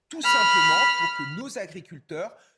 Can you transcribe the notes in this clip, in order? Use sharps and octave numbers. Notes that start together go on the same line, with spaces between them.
B5 F6